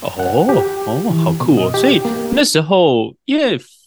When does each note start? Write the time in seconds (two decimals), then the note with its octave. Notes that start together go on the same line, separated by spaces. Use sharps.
0.19 F#5
0.49 G4
1.10 E3
1.41 B2
1.57 D#5
1.74 G4
2.05 A#3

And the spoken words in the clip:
嗯、哦哦，好酷哦！所以那时候因为